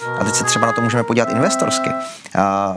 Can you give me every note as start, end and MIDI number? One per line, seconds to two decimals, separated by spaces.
0.01 0.62 47
0.01 0.40 70
0.44 0.93 68
0.93 1.12 70
1.24 2.03 60
1.24 2.12 76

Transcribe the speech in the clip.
a teď se třeba na to můžeme podívat investorsky. Eh,